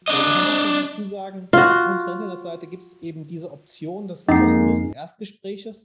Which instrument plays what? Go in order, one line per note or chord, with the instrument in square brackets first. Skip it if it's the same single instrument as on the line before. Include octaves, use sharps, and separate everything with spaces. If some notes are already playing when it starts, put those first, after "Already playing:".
[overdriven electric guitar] D4 D#5
[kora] F4 F#4
[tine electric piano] F2 C7 [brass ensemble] G#3 A#3 [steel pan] D#4